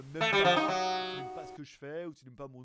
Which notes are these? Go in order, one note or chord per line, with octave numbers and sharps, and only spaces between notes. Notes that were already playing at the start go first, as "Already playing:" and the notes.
A3
G3
F3
D#4
F#3